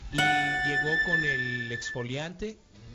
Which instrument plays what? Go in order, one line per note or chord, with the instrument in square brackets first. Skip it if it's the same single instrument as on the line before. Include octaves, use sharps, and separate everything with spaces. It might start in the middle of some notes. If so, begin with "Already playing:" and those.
[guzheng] F#5 [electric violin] A6